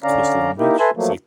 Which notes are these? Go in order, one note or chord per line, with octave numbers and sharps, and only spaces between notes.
D3 C#4 D5 F5 A#5
A#3 D#4 E4 G4 A#4
A4 B4 E5 G#5 A5 C6
F3 F#3 A3 A#3